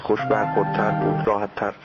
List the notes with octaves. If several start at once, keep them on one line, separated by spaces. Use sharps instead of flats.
C3 F5
F5
D#3 A5
G5
G3 A5
G5
D#3 F5
G4
A4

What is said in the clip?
خوش برخوردتر بود راحتتر